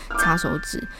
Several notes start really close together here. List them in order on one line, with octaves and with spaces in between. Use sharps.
F6 D6 G6 A6